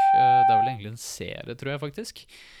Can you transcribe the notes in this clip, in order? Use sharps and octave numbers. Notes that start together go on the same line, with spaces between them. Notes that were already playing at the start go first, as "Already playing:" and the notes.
Already playing: G5